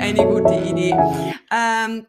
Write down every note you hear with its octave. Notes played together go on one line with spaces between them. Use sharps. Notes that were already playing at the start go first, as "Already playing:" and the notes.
Already playing: F#2 B2
F#3 A4 C#5
E3 C#5 E5
E3
F#5
C#3 E5 G#5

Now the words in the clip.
eine gute Idee. Ähm,